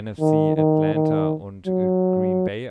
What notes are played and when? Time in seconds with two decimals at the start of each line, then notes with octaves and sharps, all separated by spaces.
0.20 D#3
0.56 D#3
0.95 D#3
1.67 F#3